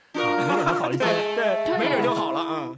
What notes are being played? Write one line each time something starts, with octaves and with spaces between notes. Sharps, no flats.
D4 F4 F#4 A#4
G#3 A3 A4
E5
E4